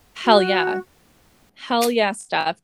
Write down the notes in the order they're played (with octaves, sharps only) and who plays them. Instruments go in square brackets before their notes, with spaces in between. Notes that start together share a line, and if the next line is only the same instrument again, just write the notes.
[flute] F#4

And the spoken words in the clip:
Hell yeah. Hell yeah Steph.